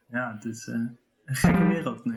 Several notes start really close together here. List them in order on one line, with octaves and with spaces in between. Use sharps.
F3 A#3 G3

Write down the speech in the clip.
Ja, het is een gekke wereld nu.